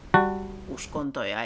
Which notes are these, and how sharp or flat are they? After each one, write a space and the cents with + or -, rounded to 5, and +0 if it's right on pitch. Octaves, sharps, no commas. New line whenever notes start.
G3 +0 F#4 +0 A5 +30